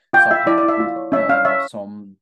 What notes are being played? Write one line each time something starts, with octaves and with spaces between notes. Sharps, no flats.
F4 G5
F4 E5
E4 D5
D5
E4
E5
F4
C#5
C#4 E5
C#4 F5
C#5 E5